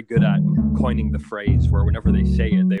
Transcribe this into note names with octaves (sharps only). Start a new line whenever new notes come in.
D#3 G3 G#3
D2 G#3 A3
A1 D#2 B2 B3
C#2 F#3 G#3 A3
F#3